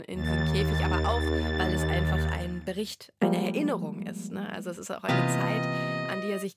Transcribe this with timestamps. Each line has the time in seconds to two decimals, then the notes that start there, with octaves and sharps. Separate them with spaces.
0.12 D#2 A6
3.22 F3 G3 G#3 A#3
5.09 C3 E3 A#3 B3 F4 G4 D#5